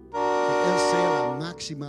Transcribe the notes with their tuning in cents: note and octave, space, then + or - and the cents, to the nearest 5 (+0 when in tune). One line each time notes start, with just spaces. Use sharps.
D4 +0 F#4 +0 A#4 +10